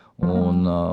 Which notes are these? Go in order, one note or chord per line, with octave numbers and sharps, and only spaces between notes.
F3
F#3
A#3
G3